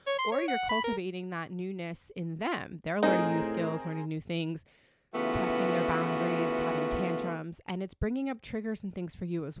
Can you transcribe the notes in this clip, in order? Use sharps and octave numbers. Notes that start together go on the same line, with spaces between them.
C#5
C6
C#5
F#5
B5
A#4
A2 C4 D#4 G#4 A#4
C#3 E3 A3 B3 F4 F#4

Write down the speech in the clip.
or you're cultivating that newness in them. They're learning new skills, learning new things, testing their boundaries, having tantrums, and it's bringing up triggers and things for you as